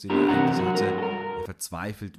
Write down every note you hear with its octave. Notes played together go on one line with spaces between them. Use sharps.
B3 D4 G4 A#4 A#5
C3 E3 C4 A#4 F#5 A#5
F#2 F#4
G2 A#4
A4 A#4